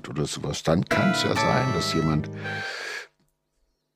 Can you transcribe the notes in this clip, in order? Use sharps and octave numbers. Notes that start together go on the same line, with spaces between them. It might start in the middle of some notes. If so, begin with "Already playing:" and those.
A#2 D3 E4 B4 F5
C#5 E5 A5 D6
D2 G3 G#3
G#2 D#3 G3
G5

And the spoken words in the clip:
oder sowas, dann kann es ja sein, dass jemand